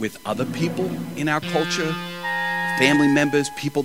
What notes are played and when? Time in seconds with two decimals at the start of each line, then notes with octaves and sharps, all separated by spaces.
0.23 D#2 A#2 E3 F3 B3 C#4
1.43 F3
2.24 G#5 A#5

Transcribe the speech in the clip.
with other people in our culture, family members, people